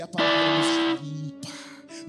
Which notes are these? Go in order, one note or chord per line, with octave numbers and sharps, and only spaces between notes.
E4 D5